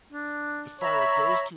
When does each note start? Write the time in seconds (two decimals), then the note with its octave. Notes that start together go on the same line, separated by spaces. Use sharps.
0.13 D4
0.81 C#5 E5 A#5 B5